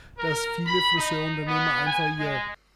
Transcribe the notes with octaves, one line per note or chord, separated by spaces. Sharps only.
A#4
B5
D#4
B3
G#5
G#3